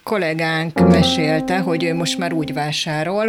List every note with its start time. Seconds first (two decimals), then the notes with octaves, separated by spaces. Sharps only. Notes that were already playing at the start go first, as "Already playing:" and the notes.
0.76 F2 F3 F#3 A#3 C#4
1.02 C4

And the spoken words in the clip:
kollégánk mesélte, hogy ő most már úgy vásárol,